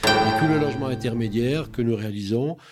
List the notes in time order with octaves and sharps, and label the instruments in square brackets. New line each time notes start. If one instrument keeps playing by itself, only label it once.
[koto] A2 G5